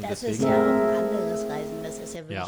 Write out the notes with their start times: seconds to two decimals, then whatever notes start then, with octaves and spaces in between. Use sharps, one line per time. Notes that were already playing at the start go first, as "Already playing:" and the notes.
0.39 A3 C4 G#4 A#4 E5